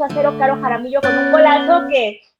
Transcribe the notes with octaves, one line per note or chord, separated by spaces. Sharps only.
D3 A3
B3 C#4 C#5 D5 F#6 A6